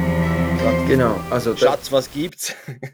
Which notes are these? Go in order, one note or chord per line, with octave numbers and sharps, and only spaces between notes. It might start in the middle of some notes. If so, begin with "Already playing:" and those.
Already playing: E2 C3 F3
E5
C5
G4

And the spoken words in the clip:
sagst genau, also Schatz, was gibt's?